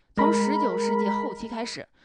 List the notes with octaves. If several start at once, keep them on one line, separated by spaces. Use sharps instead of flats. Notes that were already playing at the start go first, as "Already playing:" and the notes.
G#3 A#4 B5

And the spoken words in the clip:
从十九世纪后期开始，